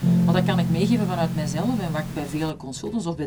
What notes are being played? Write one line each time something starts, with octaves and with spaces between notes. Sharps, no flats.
C3 F3 A3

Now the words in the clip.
Want dat kan ik meegeven vanuit mijzelf en wat ik bij vele consultants of bij